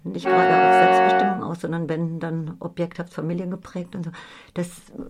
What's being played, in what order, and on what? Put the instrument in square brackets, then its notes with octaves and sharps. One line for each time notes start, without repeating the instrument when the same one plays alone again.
[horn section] F#3 A#3 C#4 F#4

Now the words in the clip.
äh, nicht gerade auf Selbstbestimmung aus, sondern wenn dann objekthaft Familien geprägt und so. Das